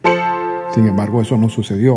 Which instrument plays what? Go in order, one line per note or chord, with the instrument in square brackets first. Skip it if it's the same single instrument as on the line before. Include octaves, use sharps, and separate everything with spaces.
[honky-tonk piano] F3 A4 C5 C#7 F#7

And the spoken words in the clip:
Sin embargo, eso no sucedió.